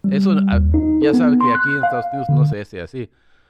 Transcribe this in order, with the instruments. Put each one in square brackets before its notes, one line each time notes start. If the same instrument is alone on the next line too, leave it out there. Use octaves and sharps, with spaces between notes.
[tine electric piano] G3
D#2
D#4
A4
B3
C6
F#6
F5
D3